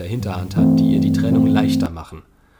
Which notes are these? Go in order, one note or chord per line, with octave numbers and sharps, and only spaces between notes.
G2
E3 A3 C4
G2
E3 A3 C4